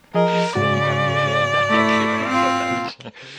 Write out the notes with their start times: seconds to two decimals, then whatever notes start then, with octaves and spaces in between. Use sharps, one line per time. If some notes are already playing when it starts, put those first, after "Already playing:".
0.14 F3 G#4 A#4 D#5
0.56 G#2 C#3 F#4 D5
1.69 A3 E4
2.28 C4 F4